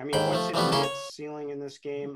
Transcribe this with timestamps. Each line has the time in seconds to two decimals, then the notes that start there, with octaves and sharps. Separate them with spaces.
0.13 D#2 G#2 G5 B5
0.33 F3 A3
0.54 E3 F3 G3 A3 B3
0.72 C#3 A#3 C#4 E4 C6
0.83 C#5